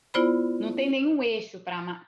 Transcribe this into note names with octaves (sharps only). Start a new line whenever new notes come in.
B3 E4 F4 C5 D5 B5